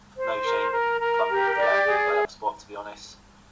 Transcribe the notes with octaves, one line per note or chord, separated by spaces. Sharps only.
C5
A#4
A#4
A#4
G4
D5
G#4